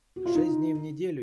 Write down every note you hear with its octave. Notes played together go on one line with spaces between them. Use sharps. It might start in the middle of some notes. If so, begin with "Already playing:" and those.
F#4
F4
D#4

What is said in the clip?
Шесть дней в неделю.